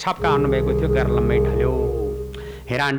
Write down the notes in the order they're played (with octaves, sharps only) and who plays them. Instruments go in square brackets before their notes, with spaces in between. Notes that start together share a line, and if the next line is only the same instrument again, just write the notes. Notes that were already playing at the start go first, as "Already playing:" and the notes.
[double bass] C2 D#3 [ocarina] G#4